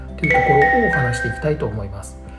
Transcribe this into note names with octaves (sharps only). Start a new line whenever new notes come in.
C#7
B4 G5 B6
A#6
G6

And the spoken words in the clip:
というところを話していきたいと思います。